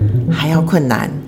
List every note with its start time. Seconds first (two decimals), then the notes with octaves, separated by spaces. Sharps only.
0.01 G#2
0.14 B2
0.28 E3
0.55 E3